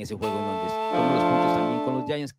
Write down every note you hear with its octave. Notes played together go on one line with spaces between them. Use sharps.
A3 A5
F3 D4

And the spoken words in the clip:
ese juego en Londres. Tomo los puntos también con los Giants.